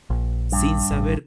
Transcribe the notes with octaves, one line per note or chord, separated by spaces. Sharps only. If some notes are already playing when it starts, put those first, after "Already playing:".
A#1
G2
A1